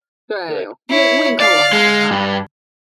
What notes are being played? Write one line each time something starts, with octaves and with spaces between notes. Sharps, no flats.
E4 C#5
D5 F5
G#3
G2